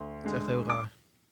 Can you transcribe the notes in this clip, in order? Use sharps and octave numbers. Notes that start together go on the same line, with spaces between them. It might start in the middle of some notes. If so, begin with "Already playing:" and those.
Already playing: D2 C6
D3 G#3
D6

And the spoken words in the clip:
Het is echt heel raar.